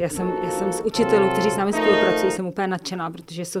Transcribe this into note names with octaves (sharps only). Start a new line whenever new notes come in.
F3 A#3 D#4 F#4 A4
C3 F#3 C4 F4 A4
F3 A3 D#4 A#4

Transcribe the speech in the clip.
Já jsem, já jsem z učitelů, kteří s námi spolupracují, jsem úplně nadšená, protože jsou